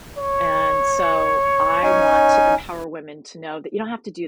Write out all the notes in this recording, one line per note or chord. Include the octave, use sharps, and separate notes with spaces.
C#5
C#4 D#4 G#5